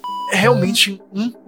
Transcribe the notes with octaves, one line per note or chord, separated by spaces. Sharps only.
B5
C#3 C5
A#3